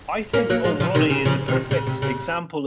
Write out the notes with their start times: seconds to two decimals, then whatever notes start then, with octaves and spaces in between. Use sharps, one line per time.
0.34 A#3 C#4
0.50 F#3 A#3
0.64 F3 G#3
0.80 C#3 F3
0.95 C3 D#3
1.10 C#3
1.25 C#3 F3
1.48 C3 D#3
1.71 C#3
1.87 C3
2.02 C#3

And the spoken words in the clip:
I think old Ronnie is a perfect example